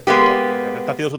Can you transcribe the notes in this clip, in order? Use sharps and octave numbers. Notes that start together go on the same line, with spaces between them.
G#3 A#3 B3 G4